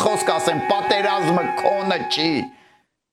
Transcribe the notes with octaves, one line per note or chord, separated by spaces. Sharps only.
F#4 G5 G#5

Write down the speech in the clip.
խոսք ասեմ պատերազմը քոնը չի